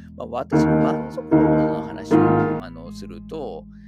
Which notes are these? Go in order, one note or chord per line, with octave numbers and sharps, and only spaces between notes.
D#2 D#3 A#3 D#4
D#2 D#3 A#3 D#4
G#2 D#3 A#3 F4